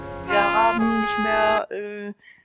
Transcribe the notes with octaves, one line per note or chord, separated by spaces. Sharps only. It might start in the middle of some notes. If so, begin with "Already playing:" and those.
Already playing: C#3 F3 C#4
F4
G#4
A#2 A#3 D#4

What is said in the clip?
Mhm. Wir haben nicht mehr äh,